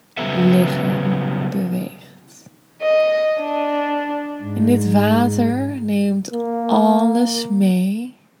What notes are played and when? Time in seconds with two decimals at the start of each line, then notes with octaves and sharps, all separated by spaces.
0.17 C#3 F#3 G3 B3 A4 E5
2.82 D#5
3.39 D4
4.42 G#2
6.33 A#3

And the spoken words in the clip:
lichaam beweegt. En dit water neemt alles mee